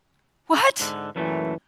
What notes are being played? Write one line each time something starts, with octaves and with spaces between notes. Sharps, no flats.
G#2 D3
F#2 A#2 E3 A3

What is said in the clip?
What?